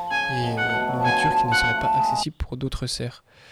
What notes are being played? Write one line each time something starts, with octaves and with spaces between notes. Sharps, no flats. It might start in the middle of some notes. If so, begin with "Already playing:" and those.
Already playing: F3
C#3 G#5
B2
F#5
A2
B2
F#3
F3
D3 G#5
F3
F#5
A3
G#3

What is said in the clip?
et euh, nourriture qui ne seraient pas accessibles pour d'autres cerfs.